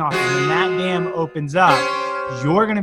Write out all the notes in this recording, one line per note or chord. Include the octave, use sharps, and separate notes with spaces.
F3 G#3 F#4
C#4 G4 C5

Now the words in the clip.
off. And when that dam opens up, you're going to